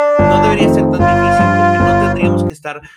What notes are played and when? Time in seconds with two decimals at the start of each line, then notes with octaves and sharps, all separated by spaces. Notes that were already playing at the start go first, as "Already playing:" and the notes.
Already playing: D4
0.19 G1
0.59 F2 D#3 A3 C4
0.99 G1 F4
1.39 G2 F3
1.80 G1
2.21 G2 F3